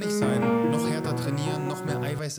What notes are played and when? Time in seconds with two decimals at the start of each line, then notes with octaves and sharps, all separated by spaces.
0.01 G#3
0.22 A#2
0.42 A#3
0.63 E3
0.84 F#3
1.04 B2
1.25 C#4
1.46 F#3
1.66 F#3
1.87 B2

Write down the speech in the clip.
nicht sein, noch härter trainieren, noch mehr Eiweiß